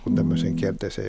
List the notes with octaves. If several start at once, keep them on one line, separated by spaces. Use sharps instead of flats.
E3 G#3 B3